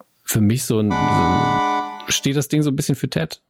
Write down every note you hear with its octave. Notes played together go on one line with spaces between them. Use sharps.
G#3 D4 F#5 B5 D6